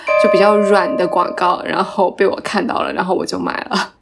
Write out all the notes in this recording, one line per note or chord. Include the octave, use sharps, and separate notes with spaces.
D5 D#5 C6 D7